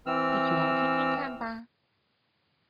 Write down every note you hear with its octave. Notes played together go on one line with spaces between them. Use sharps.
E3 C4 E6 F6